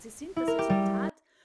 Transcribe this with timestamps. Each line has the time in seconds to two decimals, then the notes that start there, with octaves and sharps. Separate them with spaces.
0.36 E4
0.47 A#4
0.59 G4
0.70 G3